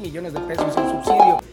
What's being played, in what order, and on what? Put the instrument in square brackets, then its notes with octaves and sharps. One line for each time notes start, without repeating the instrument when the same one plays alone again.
[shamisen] F3
D3 D#3
C4 E4
A4 F#5
G5 G#5